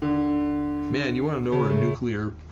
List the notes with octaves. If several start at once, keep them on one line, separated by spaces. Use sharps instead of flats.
D3
C#3
A3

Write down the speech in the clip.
Man, you want to know where a nuclear